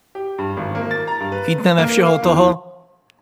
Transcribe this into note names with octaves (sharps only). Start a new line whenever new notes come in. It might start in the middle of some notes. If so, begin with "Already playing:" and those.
G4
G2
G#1
A#3
A6
A#5
G2
B4
A#3
F5
E2